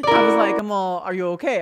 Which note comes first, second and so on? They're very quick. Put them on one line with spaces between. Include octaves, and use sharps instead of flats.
D5 A#4 E4 F#4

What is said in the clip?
I was like, I'm all, are you okay?